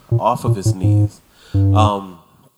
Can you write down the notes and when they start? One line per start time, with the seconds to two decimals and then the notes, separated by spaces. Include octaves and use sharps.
0.11 A#2
0.47 A#2
0.65 A2
0.83 G#2
1.54 G2